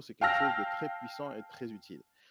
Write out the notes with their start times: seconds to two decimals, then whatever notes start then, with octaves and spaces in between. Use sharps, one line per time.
0.21 F5 G5 A5 E6 F6 A#6